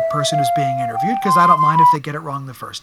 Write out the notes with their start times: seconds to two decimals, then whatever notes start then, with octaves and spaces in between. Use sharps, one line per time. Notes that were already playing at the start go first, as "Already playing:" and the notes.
Already playing: E5
0.30 F5
0.94 G5
1.26 C6
1.58 C6
1.73 B5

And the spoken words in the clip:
person who's being interviewed because I don't mind if they get it wrong the first